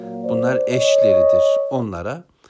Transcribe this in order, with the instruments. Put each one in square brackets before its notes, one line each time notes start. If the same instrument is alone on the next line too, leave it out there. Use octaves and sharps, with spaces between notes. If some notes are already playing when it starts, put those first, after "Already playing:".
Already playing: [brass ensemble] A#2 F#3 A#3
C5 D5
C#5 D#5